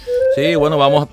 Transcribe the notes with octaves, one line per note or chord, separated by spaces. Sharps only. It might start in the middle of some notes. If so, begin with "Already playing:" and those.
B4
C5
C#5
D5
C#5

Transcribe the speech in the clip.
Sí, bueno, vamos.